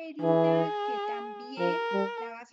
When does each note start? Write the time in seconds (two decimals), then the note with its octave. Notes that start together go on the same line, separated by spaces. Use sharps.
0.22 E3 G#4
1.58 F3 A#4
1.93 G3